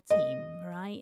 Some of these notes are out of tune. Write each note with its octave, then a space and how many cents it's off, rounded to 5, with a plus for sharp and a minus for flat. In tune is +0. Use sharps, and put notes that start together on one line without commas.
D#5 -10